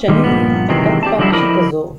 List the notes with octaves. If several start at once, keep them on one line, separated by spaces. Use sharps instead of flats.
D#3 G3 G#3 A#3
G2 A#2 F3 B3
C3 D#3 E3 F#3 G#3 C4
G4 D5 A5
D3 F3 F#3 G#3 C4 E4
F3 E4 A#4 D5 D#5 B5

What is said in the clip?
שאני אני הכרתי פעם מישהי כזו